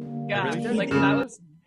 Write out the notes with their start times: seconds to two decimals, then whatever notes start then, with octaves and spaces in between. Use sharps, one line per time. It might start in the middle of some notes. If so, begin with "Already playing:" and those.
Already playing: D3 G3 A#3
0.65 G3 C#4 G4 A#4
0.91 C#3